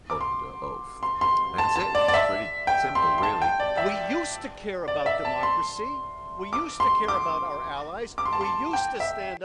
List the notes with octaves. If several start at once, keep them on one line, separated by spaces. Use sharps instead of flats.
D6
C6
C6
C6
A5
A5
D5
D5
E5
G5
C6
C6
A5
G5
D5
E5
D5
E5
A5
C6
D6
C6
D6
D6
C6
A5
C6
G5
E5